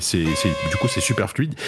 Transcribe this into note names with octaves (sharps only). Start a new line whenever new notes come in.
C5 C#5